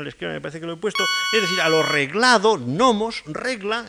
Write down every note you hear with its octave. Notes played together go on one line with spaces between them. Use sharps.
C#6 F#6